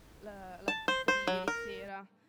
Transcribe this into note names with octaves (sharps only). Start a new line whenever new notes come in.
A5
C5
C5
F#3
A#4